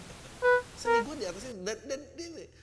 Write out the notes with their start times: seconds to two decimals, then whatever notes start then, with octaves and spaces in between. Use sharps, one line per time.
0.43 B4
0.86 A#4